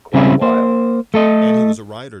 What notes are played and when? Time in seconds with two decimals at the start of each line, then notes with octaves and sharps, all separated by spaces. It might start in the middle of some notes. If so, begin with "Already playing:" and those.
0.14 C#3 G3 C4 C#4 E4 G#4
0.42 A#3 C5
1.14 A3 A4 D#5